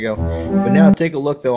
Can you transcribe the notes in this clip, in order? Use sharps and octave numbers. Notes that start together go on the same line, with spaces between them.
E2
G3